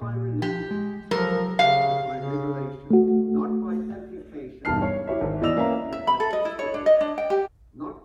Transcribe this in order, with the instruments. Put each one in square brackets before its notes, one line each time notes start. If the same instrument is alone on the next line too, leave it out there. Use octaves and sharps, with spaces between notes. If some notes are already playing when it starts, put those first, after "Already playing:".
[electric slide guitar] A#2
[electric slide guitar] F3 [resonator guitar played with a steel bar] G4
[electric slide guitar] G#3
[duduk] F3 [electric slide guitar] F#3 G4 A4 [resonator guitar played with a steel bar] A#4
[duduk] C#3 [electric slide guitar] G4 [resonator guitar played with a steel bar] F5
[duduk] C#3
[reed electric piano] A3 F#4
[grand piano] E1 G2 D#4 A5 F6 C7
C#5
E4 G4 C#5 E5
G#1
E2 E3 D5 D#5 E6 F7
A#3 C#4 B4 E5 A#5
[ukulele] E5
B5
A4
D#5
E4
C#5
D4
D#5
D4
G5
G4